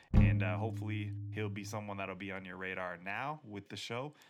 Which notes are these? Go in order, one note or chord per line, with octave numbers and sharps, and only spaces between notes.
G#2 D4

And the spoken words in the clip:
And uh, hopefully, he'll be someone that'll be on your radar now with the show